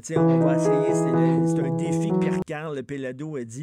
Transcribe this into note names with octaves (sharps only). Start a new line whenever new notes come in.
E3
D#4
G#4
E3
E3
E3
E3
E3
F#3